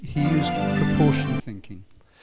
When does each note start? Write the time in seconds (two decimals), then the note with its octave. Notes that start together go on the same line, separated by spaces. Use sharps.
0.14 F2 D3 F3 B3 D4 F5
0.52 G2 D3 G3 D4 A5
0.89 G2 D3 A3 C4 G5